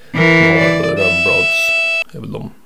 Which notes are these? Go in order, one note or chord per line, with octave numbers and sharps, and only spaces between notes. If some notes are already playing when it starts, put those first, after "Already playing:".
E3 A#4
D5
E5